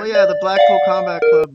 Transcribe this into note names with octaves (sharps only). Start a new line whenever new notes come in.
D5
D5 F5 F#5
A#4